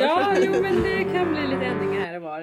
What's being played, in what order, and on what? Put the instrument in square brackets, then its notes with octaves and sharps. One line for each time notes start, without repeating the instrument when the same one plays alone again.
[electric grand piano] G2 [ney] G4
[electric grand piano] F#3
[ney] F#4
E4
[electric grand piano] D3
[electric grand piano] G1 [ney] G4
[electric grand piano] G2 [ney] A4
[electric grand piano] F#3
[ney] A4
G4
[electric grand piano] D3
[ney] F#4
[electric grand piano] G1
[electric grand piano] G2 [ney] F#4
[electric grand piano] F#3
[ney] G4
[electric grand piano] D3
[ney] G4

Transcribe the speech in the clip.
Ja, jo men det kan bli lite ändringar här och var.